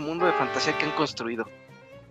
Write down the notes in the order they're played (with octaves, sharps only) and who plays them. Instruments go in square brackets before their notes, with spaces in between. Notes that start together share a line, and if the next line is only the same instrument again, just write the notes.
[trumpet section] A3 D4 G4 [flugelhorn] G#4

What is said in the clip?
mundo de fantasía que han construido.